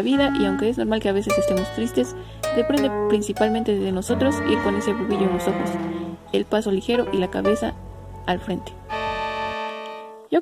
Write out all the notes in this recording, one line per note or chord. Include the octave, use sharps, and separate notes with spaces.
C#4
D5
F#4
D#4
G#3
F#5
F#2 A3 D4 A#4
F3 G3 F#4
E3
B4
G3
D5
A3 D5 D#5 A5